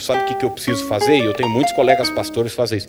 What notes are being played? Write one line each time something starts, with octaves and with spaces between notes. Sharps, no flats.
G4
C#4
G#4
D5
A#5
F5
F5
D#4